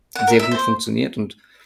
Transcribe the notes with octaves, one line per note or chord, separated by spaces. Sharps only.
F#5
A#4
E5
C5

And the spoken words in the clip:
sehr gut funktioniert und